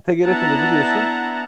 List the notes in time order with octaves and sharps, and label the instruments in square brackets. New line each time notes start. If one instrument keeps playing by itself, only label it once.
[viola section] B3 D4 E4 F#5 A5 A#5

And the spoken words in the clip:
TGRT'de biliyorsun